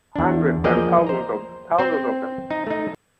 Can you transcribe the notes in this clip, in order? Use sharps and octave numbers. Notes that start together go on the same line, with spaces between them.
E2 D4
F3 A#3 G#4 D5 D#5 G5
C5 A#5
C4 C5
D#4
A3 D#4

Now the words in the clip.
hundreds and thousands of thousands of them.